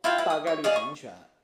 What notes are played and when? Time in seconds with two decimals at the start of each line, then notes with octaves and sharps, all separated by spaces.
0.04 E4 F4 F5 G5
0.18 E4 B4
0.30 D#6
0.47 C#5
0.64 G#4 D5 D#5 F5
0.76 C#6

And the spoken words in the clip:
大概率只能选